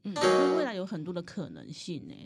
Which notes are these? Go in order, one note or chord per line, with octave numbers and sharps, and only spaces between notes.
D4
B2 F#3 A#3 C#4 D#4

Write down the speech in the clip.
嗯，所以未来有很多的可能性呢。